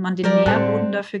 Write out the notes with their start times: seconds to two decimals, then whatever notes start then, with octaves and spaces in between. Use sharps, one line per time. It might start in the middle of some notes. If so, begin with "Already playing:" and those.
0.24 G3 G4 A#4 D5
0.46 A2 D3 C4 A5 F#6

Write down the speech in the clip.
man den Nährboden dafür